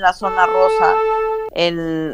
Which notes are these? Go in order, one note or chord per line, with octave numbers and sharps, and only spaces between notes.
A4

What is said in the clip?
la zona rosa, en,